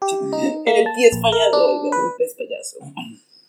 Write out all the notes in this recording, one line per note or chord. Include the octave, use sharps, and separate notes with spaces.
G4
D#4
A#3
A5
A#1
A#4
D4
B4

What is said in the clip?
En el pez payaso, oigan, el pez payaso.